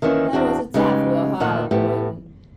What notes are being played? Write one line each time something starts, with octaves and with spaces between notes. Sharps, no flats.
D#3 E3 A#3 C#4
E2 C4 D4 F#4
C#3 G#3 D#4 G4 B4
D2 A#2 D#3 F#5
A2 B3 G4